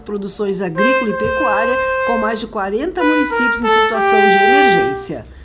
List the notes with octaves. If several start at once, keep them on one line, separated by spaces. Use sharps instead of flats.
C5
C5
B4
A#4
A4
G4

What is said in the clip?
produções agrícola e pecuária, com mais de 40 municípios em situação de emergência.